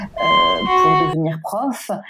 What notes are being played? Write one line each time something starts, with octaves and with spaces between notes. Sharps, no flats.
C6
F#4